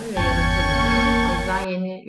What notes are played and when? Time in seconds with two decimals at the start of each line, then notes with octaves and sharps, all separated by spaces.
0.17 G1 E2 E3 C#4 G5 A5 C#6 G#6
0.71 A#3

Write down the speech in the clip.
ve yaratılmıyor. O yüzden yeni